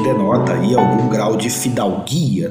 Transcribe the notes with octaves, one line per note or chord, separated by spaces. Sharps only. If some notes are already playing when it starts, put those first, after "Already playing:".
Already playing: D#3 A3 B5
C3 F#3 A3
C3 D#3 F#3 A3 F#5 A5